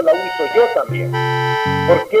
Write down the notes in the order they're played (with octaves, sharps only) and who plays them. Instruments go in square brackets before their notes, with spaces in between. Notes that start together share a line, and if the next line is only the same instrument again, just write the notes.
[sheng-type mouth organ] F#5 A#5
[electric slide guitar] D5 F5
C3 F4
[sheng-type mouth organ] A4 G5 B5
[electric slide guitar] F#2 C#3